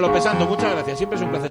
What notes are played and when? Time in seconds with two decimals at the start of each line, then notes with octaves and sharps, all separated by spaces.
0.06 G#2 G#4 F5 G#5 C#6
0.33 F2
0.59 G#2
1.14 A#2
1.26 C#3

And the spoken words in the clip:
López Santos, muchas gracias. Siempre es un placer